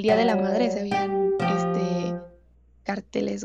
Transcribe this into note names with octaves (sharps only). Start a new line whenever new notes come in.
F#3 G3
G4
F3 G4